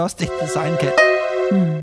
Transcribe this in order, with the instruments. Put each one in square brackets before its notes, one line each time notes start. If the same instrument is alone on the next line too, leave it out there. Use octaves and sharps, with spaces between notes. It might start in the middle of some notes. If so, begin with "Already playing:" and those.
[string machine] F#4 C5 E5
[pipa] D#5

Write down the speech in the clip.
også det, design kan. Mm.